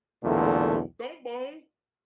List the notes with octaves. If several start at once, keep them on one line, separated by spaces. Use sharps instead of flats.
B1 E2 A#2 D3 A3